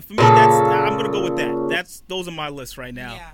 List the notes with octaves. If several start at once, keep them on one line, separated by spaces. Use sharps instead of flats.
A#2 C#3 A4